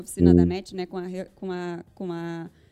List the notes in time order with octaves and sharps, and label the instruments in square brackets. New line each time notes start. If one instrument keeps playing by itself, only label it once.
[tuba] F2